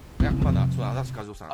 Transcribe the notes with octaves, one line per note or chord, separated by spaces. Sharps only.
A2
C#3
F2
C3